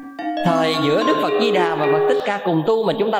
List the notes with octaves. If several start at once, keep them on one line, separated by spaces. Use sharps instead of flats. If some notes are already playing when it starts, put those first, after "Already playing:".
Already playing: C#4
D#4 F5
D#5
C4
C#6
D#4 C#6
D#4 C6
G#4
F4
G#4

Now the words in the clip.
Thời giữa Đức Phật Di Đà và Phật Thích Ca cùng tu mà chúng ta